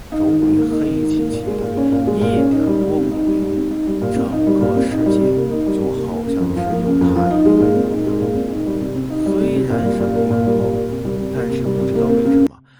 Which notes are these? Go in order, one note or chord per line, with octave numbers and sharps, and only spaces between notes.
D#4
D#3
G#2
A#3
D#4
D#3
G#2
A#3
A#2
G#3
A#2
C#4
A#2
G#3
A#2
C#4
D#4
G3
G#2
C4
D#4
G3
G#2
C4
D#4
G3
A#2
C4
D#4
G3
A#2
C4
D#4
G3
C3
A#3
D#4
G3
C3
A#3
A#3
C#3
F2
F3
A#3
C#3
F2
F3
D#4
G#3
A#2
C4
D#4
G#3
A#2
C4
D#4
G3
C3
C4
D#4
G3
C3
C4
A#2
G3
A#2
A#3
A#2
G3
A#2
A#3
C3
G3
C3
A#3
C3
G3
C3
A#3
C4
C#3